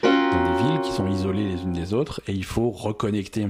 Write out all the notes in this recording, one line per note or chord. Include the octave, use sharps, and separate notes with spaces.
C4 C#4 F4 F#4 A#4